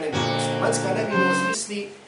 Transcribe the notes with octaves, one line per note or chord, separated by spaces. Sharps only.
F2 A#2 D3 A#3 F#4
C#3 F#3 D4 C5